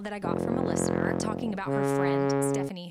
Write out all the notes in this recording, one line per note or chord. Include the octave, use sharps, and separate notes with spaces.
F1
C#3